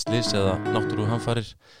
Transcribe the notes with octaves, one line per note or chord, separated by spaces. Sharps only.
D#3 E4
G#2
G#2
D#3 F#4
D#3
D#3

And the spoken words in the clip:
slis eða náttúruhamfarir,